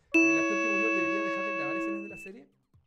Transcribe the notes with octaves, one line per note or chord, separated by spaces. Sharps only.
E4 C#5 E7